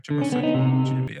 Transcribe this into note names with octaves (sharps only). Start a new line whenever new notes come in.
D3
C#4
B3
D#4
C3